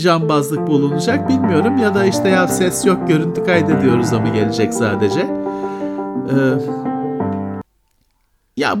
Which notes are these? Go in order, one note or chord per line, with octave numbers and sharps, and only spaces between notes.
A3
A3
F3
A3
F3
G2
G2
G2
G4
G4
A#2
D4
C4
C2
C2
C3
F3
A3
A3
G2
C2
E3
E3
E3
A#3
A#3
G3
G3
G3
D4
G3
G3
D4
G3
C3
C3
D3
C4
C4
D3
G2